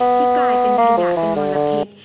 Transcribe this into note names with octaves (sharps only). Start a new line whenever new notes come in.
B3
A#3
F3
E3
D3
D3